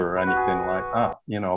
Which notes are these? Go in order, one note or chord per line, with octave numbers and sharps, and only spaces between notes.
B4
F#4
G#4